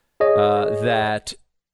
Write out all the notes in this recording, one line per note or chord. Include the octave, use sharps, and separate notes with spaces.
G#4 C#5 D#5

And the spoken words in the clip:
uh, that